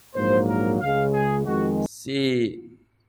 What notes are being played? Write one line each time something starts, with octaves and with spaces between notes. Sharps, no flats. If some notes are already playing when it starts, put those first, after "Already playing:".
A#1 G#2 F#3 A#3 C5
A#4
C#2 C#3 G#3 F5
G#4
F2 D#3 G#3 F#4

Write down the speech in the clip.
Se